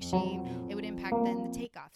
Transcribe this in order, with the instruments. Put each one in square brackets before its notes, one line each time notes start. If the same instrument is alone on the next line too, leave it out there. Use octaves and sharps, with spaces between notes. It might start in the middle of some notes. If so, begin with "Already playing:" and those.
Already playing: [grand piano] F2
[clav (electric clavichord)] F#3
A#3